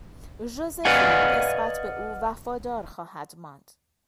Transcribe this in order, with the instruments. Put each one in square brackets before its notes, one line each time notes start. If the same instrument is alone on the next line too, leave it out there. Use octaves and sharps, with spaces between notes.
[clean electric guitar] B4 D5 D#5 F5 F#5 G#5